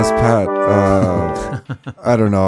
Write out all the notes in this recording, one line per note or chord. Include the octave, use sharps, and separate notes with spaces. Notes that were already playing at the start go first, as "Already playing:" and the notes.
Already playing: A3 E4 G4
G3 D4 G4 B4 D5
A2 G3 D4 G4 B4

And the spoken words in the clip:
ask Pat. Uh, I don't know.